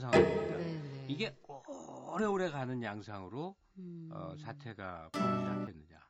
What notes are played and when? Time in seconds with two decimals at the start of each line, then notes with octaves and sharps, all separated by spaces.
0.13 F2 D#3 G3 D#4
5.14 B2 G3 D4 E5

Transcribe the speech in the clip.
상황 아닙니까? 네네. 이게 오래오래 가는 양상으로 음. 어, 사태가 벌어지지 않겠느냐